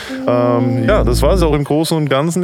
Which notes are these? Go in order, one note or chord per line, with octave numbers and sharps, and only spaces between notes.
C4
A1